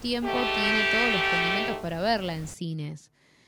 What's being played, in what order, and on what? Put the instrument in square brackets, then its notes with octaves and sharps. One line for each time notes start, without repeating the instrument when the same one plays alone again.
[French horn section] G#2 A3 G4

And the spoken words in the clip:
tiempo tiene todos los condimentos para verla en cines.